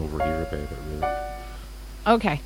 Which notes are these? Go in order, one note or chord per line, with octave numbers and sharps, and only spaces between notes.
C#5 F5
D5 F#5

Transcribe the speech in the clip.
over here about it really. Okay,